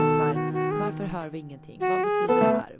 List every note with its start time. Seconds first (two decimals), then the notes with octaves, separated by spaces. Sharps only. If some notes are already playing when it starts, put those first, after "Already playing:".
Already playing: B2 D#3 A4
0.34 F#4
0.53 F#4
0.71 G#4
1.80 F#4
2.04 G#4
2.28 B3 A4
2.41 A3